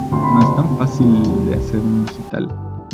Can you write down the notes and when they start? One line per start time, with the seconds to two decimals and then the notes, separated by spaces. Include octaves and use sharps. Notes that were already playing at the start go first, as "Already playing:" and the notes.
Already playing: D2 C3 G5
0.12 D2 C6
0.23 B5
0.34 C6
0.41 F#1
0.70 B2
1.00 E2
1.29 G3